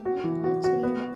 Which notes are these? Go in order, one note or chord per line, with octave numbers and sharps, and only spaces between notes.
F#4
E3
F#4
F#4
B3